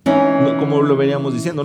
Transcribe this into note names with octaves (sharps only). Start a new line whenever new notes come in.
E3 C#4 D#4